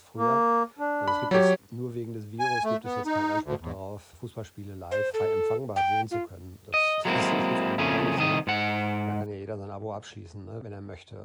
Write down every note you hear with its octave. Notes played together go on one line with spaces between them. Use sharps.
A#3
D4
B5
F#3 G4 C#5
G#5
A3
B3
D#4
D2
E2
C5
A4
G5
F4
D#5
F#3 G#3 A#3 C4 E4
F2 A#2 C#3 A3 C#4 G#4
C2 D#3 D#5
G#2 F#5